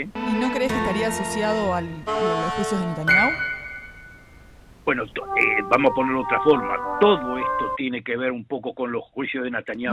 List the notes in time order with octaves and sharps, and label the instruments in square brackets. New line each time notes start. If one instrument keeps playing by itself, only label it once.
[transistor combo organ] A3 B3
[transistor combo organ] F2 A#4 [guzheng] A3
[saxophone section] D3 A3
[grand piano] F#6 C7 C#7
[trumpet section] G4
A#5
G4
B3
D4
C5